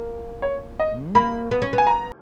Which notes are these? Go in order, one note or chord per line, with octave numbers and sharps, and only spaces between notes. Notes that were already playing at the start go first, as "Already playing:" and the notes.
Already playing: A#3
C#5
D#5
A#3 B5
B3
C#4
B3
G#5
A#5